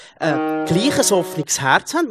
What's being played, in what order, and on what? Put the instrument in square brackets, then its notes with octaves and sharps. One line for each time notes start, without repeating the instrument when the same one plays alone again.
[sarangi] D#3
F#3